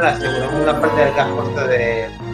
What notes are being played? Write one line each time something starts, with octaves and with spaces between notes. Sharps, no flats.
B2 C#4 A4 F#5 G6 G#6
B3 D#4 E4 G4 D5 D#5
A#4 C#5 F5 A5 B5
G#2 B2 F#3 C#4
E4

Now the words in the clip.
La segunda parte del que has puesto de.